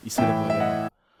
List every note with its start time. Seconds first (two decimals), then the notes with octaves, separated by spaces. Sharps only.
0.18 A2 E3 E5 G5
0.50 E5
0.60 D#5 F#5